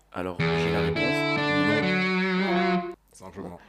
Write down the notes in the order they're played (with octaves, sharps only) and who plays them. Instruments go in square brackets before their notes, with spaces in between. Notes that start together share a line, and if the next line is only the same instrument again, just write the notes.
[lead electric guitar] E2 [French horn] G#4
[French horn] D3 [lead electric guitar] E4
[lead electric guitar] D4
F#3
[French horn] F4